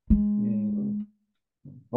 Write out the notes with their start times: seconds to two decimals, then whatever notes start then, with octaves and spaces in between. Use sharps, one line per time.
0.10 G#3